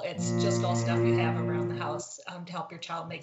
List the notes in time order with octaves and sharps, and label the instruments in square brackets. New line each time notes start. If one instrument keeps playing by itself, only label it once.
[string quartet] A#2 [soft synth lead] F3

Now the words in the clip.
It's just all stuff you have around the house um, to help your child make